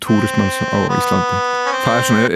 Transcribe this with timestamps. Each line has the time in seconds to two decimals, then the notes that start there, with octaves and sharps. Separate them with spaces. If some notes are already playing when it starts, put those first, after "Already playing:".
0.07 C4
0.90 B3
1.66 C#4
1.73 C4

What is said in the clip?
túrismans á Íslandi það er svona,